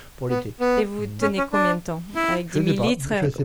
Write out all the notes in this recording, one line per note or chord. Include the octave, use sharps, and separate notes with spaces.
B3
B3
C#4
C#4
D4
E4